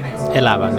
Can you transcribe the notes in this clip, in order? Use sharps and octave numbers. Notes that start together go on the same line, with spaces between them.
D2 A3
D2
D#2